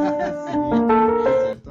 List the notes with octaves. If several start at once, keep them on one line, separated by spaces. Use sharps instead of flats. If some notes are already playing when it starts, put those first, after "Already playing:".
Already playing: D4
D4
A#3
A4
A#4
C5